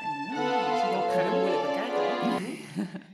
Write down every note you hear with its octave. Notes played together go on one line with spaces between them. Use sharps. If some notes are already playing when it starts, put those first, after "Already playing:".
Already playing: A5
B3 F4 A4 F#5
F5
C#4 F4 A4 C#5
D5
B3 F4 G#4 D5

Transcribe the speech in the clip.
En, hè, hè, en je ziet ook, gaat er moeilijk bekijken, hoop